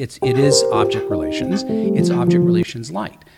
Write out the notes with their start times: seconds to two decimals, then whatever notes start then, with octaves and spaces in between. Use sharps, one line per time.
0.22 G4
0.42 C5
0.51 A#4
0.74 F4
0.80 G4
1.11 D#4
1.40 C4
1.69 A3
1.83 G3
1.99 F3
2.27 F3
2.42 F3